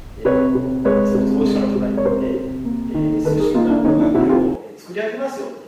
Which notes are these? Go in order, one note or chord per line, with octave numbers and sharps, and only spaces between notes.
C3 B4 C#5
C3
G#3 B4 C#5
C3
G#3
C3
C#5
C3 A#4 C5
C3
A#3
D#3
D#3 A4 B4
G#4 A#4
A#3 D#4 F4
D4 E4
D#3 C#4 D#4
D4 E4
C3 E4 F#4
F4 G4